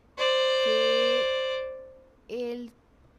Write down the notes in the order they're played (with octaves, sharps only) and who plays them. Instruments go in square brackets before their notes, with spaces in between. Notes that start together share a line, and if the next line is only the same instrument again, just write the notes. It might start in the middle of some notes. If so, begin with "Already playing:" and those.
[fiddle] C5 D5